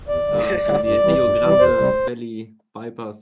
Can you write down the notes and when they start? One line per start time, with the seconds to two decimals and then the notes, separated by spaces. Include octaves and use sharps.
0.08 E2 D5
0.28 D3 G3
0.47 E2
0.65 D3 G3
0.83 G2 D5
1.02 E3 G3
1.21 G2
1.41 E3 G3
1.59 E2 C5
1.78 C3 G3